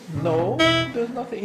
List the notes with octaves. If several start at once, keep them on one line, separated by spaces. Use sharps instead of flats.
G#2 B2 C#4
A#1 E2 B2 E4